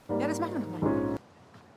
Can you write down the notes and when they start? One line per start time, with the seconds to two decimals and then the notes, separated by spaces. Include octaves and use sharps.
0.09 G#2 G3 A#3
0.82 A#1 G#2 F3 G#3 C#4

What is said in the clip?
Ja, das machen wir noch mal.